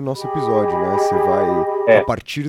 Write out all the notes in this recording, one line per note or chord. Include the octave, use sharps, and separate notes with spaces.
G4 G#4 D#5 B5